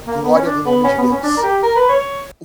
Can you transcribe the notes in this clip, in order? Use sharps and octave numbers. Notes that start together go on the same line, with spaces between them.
A#3
B3
C#4
D4
B3
C#4
B3
C#4
D4
A#4
G4
A#4
B4
C#5